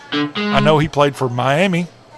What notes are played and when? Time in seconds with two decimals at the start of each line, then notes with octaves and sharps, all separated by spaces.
0.14 D3
0.37 G#3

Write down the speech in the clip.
I know he played for Miami,